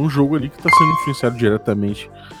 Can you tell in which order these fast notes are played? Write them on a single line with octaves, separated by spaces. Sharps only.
C7 C6 C#6